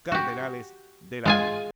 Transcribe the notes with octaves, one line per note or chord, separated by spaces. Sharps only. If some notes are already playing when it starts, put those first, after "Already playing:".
F#4 G4
G#3 F4 G#5